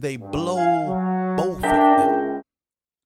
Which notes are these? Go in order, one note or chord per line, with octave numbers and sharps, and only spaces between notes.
G2
F5 G#5
F#3
D4 A#4 E5 G5
C#2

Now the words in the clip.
they blow both of them,